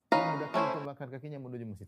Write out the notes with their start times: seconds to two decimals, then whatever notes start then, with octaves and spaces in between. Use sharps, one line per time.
0.12 C#4 D#4 B4 F5 A#5
0.54 A3 C#4 E4 C5